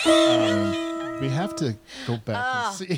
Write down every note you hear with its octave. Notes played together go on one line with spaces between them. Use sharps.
E4 D#5